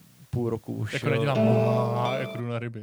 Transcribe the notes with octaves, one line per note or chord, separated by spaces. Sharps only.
G3 A3
D6